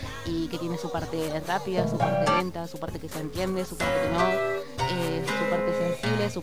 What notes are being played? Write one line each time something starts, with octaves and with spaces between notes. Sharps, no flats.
B2 D#3 G#3 A3
C3 E3 F#3 G3 C#5 F5 G5
D#3 G3 A3 C#4 D4
F#3 A#3 C#4 B4
G4 B4 E5
C3 F#5 A#5
G#3 C4 B4 C5
A#2 D#5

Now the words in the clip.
y que tiene su parte rápida, su parte lenta, su parte que se entiende, su parte que no, eh, su parte sensible, su